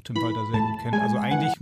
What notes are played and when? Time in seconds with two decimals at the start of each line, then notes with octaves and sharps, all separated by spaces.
0.15 E3 B5
0.54 A2 A5
0.93 G#3 G#5
1.31 E3 F#5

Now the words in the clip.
Tim Walter sehr gut kennt. Also eigentlich